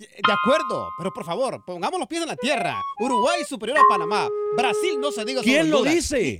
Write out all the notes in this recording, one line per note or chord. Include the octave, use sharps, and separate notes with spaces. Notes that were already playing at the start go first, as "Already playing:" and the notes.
C6 D#6 F6
B4
F5
C#6
G#5
B5
D5
G#4 C6 C#6 A#6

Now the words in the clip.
De acuerdo, pero por favor, pongamos los pies en la tierra. Uruguay superior a Panamá. Brasil no se diga ¿Quién lo dice?